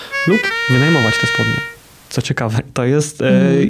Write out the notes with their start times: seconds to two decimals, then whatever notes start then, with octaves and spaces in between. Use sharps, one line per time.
0.12 C#5
0.31 B4
0.43 G4
0.50 A#4